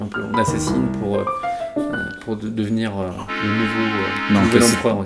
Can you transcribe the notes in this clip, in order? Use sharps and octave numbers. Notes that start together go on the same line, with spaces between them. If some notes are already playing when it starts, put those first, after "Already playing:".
F6
B5
D#2
C2
C5
D6
F5
E5
D4
F#6
G#3 C4 C#4 D#4 F4 A4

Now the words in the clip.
Un peu. On assassine pour, euh, euh, pour devenir le nouveau, nouvel empereur.